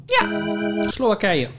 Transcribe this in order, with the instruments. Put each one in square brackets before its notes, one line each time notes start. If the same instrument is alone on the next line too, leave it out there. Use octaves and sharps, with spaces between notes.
[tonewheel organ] G#3 E4 G5 F#6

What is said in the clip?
Ja, Slowakije.